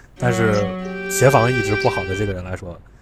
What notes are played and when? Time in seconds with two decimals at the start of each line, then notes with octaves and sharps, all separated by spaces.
0.19 F#3
0.84 G4